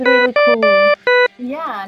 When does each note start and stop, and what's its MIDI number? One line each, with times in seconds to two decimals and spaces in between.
0.06 0.25 71
0.36 0.54 74
0.63 0.94 74
1.07 1.26 71